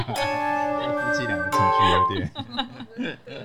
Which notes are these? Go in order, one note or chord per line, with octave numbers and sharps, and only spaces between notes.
D4 C#5 G#5 A5
G6
G4 A4 C#5 C6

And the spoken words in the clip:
这夫妻俩的情趣有点。